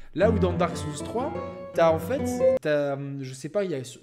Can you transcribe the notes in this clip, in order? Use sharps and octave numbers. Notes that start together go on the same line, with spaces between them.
F2
G2
D3
E4
A#2
C#5
F3
G2
B3
C5